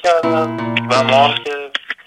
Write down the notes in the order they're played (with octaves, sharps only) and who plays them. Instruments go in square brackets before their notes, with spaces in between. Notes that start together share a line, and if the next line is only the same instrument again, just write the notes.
[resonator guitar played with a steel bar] A#2 E4
A#2
A#2 A#4